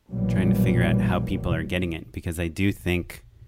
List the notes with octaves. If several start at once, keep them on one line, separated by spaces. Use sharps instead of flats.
A#1 B2 E3 F#3 G3 A#3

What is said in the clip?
trying to figure out how people are getting it because I do think